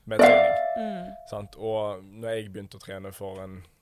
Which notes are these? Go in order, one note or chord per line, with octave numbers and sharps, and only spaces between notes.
D5 E5 F5